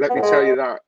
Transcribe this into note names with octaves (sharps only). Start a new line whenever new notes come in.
B3
A2
G#3